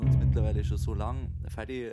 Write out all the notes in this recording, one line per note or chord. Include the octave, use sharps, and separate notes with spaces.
E1 C2